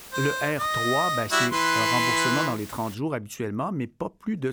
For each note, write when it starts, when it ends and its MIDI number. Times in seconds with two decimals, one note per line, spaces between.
0.12 0.49 72
0.59 1.22 75
1.32 1.45 55
1.32 1.45 64
1.32 1.45 66
1.52 2.52 52
1.52 2.52 71
1.52 2.52 84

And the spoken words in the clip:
Le R3, ben, c'est un remboursement dans les 30 jours habituellement, mais pas plus de